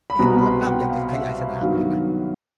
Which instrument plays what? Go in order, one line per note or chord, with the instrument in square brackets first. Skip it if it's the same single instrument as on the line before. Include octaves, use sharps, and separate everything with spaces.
[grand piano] B5
C2 B2 G3 B3 A#5
B5
C6
F#5
G5
F5
E5
F5
G2 D#3 F#3 B3 F5